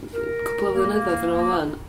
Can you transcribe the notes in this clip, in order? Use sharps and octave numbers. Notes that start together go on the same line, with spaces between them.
A#4
A#3
A#3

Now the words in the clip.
cwbl o flynyddoedd yn ôl fan,